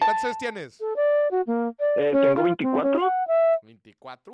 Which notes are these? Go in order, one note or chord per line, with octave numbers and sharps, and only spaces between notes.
A5
A4
D5
F#4
A#3
D5
C#4
F4
C4
C#4
F#5
E5